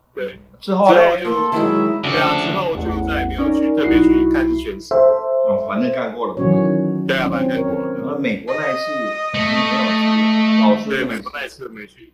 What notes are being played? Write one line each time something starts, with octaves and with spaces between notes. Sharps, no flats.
A#3 A4 C6
D#3 F#3 G#3 E4 E5
D2 C#3 F3 D4 A4 A5
A1 E2 F#5
C#4 D#4 A#4 D5
B1 D#4 E4 F#4 C7
A4 C5 E5
D#3 E3 F#3 C#4 F#4 C#5
C4 C#4
A#4 C#5
D#5
A3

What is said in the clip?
对，之后呢？就，对啊，之后就再也没有去特别去看日全食。哦，反正看过了嘛哈。对啊，反正看过了。然后美国那一次你没有去啊？老师对，美国那一次没去。